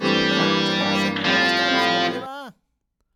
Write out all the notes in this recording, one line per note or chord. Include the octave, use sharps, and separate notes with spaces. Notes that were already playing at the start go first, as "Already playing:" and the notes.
Already playing: G2 E3 G3 A3 C4
G2 E3 A#3
G2 E3 A#3
A2 F3 G3 C4
A2 G3 C4